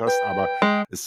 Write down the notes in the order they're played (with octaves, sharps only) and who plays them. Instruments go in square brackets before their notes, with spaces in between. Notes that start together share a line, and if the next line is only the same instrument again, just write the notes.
[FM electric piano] B4 [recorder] G5
[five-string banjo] G#3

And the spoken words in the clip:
hast, aber es